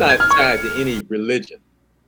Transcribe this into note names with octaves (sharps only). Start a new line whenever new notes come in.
G#6
F6
C#6
C#7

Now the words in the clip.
not tied to any religion,